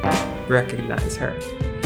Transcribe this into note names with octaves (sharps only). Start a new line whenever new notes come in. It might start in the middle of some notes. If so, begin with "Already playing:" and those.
G2 C3 D#3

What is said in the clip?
recognize her.